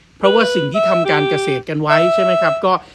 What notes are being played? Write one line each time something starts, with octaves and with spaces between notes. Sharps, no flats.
B4
E5
G4
E5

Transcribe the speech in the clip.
เพราะว่าสิ่งที่ทำการเกษตรกันไว้ใช่ไหมครับ ก็